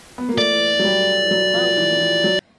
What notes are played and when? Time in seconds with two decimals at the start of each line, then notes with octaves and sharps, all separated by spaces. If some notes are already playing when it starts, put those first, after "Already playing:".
0.18 B3
0.29 A#3
0.38 A3 D5
0.79 F#3
0.84 G3
1.31 F#3
1.54 F3
1.77 E3
2.00 F3
2.24 F#3